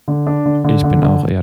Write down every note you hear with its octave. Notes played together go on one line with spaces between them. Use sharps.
D3
D4
D3
D3
D3
D3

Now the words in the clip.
Ich bin auch eher